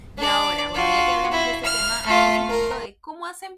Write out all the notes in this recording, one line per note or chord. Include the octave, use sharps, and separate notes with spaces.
D4 D5
F4 F#4
E4
F6
A3 F4
A#4